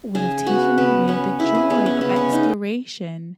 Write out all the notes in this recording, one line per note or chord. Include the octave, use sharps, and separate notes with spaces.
C#3 G#4
B3 F#4
C#3 B3
B3 C#4
C#3 E4
G#4
B3 G#4
C#4
C#3 B3
C#4
C#3 D#4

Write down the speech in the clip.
would have taken away the joy of exploration